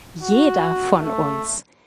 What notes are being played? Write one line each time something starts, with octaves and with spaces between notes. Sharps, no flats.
F#4
A3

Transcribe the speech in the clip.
Jeder von uns